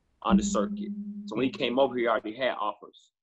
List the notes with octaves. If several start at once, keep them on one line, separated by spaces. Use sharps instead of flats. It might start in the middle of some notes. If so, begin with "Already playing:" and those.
G3 G#3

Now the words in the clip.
on the circuit. So when he came over, he already had offers.